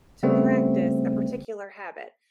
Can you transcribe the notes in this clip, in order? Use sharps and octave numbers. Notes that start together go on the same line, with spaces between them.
C#3 G3 A3 B3 C4